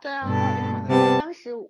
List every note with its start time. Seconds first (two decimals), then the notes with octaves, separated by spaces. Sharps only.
0.23 G2 B2 A4
0.88 C3 G3 B3 A5